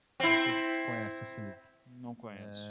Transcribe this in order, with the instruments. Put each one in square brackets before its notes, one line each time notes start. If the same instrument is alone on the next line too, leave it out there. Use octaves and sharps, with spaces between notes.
[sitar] C4 E4